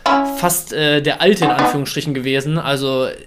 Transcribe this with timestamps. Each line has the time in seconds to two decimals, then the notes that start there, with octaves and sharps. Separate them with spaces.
0.06 C#4 E4
1.42 D#4 F#4
1.59 B3 D#4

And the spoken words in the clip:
fast äh, der Alte in Anführungsstrichen gewesen, also